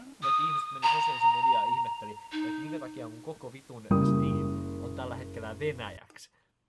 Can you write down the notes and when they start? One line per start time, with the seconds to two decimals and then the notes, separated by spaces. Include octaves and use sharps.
0.22 D#6
0.83 A#5
2.32 D#4
3.91 F#1 G3 A#4 D#6